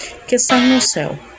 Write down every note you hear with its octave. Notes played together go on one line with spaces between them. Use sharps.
G#3 D#4 E5 E6